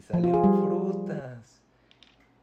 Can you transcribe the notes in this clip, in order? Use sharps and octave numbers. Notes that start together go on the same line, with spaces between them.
F3
F4
G#4
G3